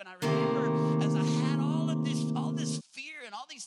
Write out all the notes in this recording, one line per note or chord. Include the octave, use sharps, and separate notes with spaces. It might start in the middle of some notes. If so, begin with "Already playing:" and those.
A2 C3 D#3 A#3